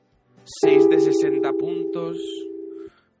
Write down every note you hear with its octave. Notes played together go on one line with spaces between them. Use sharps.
E4 G4 G#4